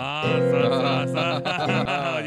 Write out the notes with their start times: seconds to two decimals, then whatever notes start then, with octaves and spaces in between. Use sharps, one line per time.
0.22 C3 F3 A#3 B4
1.58 F#5
1.66 C3 E3 G#3 F5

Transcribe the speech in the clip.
A, sad, sad, sad.